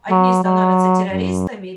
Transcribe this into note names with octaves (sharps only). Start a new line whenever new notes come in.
F#3
F#3
F#2